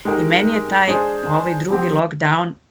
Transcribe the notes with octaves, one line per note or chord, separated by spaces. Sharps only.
G#3 D#4 G4 A#4
G#3 D4 G#4 C5
F3 C4 G4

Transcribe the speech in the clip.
I meni je taj ovaj drugi lockdown